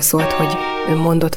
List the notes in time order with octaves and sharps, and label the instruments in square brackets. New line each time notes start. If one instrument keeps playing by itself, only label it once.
[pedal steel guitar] D#4 F#4 G4 [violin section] C#5
[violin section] A#4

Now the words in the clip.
szólt, hogy mondott